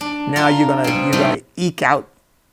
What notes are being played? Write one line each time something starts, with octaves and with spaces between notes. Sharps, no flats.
D4
F4 A#4
B2 C4
C3 D#3 G3 A3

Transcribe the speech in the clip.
now you're gonna you're gonna eke out